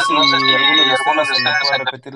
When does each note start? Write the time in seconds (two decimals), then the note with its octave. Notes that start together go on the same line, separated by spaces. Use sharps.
0.02 C#6
0.23 C#7
0.42 A6
0.58 A#6
0.77 C#7
0.92 F#7
1.12 D#7
1.24 D#7
1.38 A#6
1.55 C#7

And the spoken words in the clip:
si, alguno de ustedes se le puede repetir